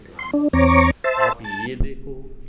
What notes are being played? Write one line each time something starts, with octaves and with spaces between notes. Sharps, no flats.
C6
D4
E2 C4 C#5 A#5 C#6 D6
C5 E5 A5
A5